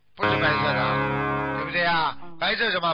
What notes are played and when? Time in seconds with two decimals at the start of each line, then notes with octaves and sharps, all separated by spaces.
0.23 C#2 G#2 C#3